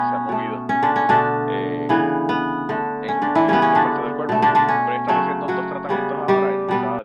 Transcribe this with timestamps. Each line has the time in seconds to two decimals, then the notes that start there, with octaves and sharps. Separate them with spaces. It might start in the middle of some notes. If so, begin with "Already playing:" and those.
Already playing: B2 A3 B3 C#4
0.29 B2 A3
0.69 C#4
0.83 D3 D4
0.96 C#4
1.09 B2 D3 A3 D4
1.89 C#3 E3 B3
2.29 B3
2.69 D3 A3
3.08 C#4
3.22 D3 D4
3.35 E3 E4
3.48 C#3 G3 B3 C#4
3.62 C#4
3.75 D3 D4
4.29 B2 A3
4.42 D3 D4
4.55 D3 D4
4.68 C#4
5.08 C#3 F#3 A3
5.48 F#3 F#4
5.89 C#3 G3 B3
6.28 G3 G4
6.69 B2 G3 B3